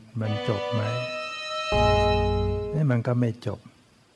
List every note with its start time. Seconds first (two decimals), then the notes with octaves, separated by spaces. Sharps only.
0.23 B3 D5
0.84 D#5 E6
1.72 A#1 F#2 G#3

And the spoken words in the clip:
มันจบไหมนี่มันก็ไม่จบ